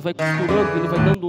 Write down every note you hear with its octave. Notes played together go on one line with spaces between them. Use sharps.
D#3
A#2
F2 D3 E3 G#4 D5
D#2 A2 F#3